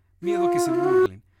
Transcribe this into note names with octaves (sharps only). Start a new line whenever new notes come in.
F4
E4
F4
F#4